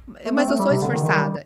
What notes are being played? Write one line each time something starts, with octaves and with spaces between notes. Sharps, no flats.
A3
C4
A3
G3
C3
D3
D#3
D#3
G3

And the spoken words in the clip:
Mas eu sou esforçada.